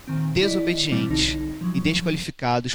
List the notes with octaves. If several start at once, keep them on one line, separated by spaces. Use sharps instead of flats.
A#2 D#3 C4
E4 G#4 D5 D#5
B2 E3 G3 C4 E4
B1 D3 D#4 A#6
F3 F#3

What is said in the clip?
desobedientes e desqualificados